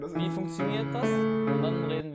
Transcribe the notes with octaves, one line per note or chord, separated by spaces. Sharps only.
E3
C#3
A3
C#3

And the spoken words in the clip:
Das wie funktioniert das? Und dann reden